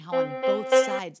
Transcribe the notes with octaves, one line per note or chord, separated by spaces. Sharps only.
C4
C4
C4